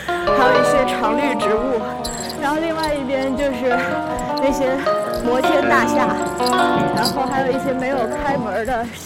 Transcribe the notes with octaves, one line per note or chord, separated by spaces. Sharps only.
F4
G#3 D5
D#3 B4
D5
B3
F#3
D4
A#3
G#3 D#5
F4
B3
A#3
F#3
D#4
G#3
D#3
D#4
G#3
D#4
B3
F3 F5
D#4
B3
D4
F#3
F4
G#3 D#5
A#2
D#4
F#3 F4
A#2
D4
F#3
F4
B3
F#4
D4 F4
F#3
F4
B3
F3
F4
A#3
B2
D4
B3